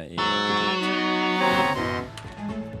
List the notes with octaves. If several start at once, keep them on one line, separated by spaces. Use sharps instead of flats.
G#2 F#3 C#6 E6 A6
B3 D#4
D#2 C4 C#5 A#5
F#2 B2 D#5 C6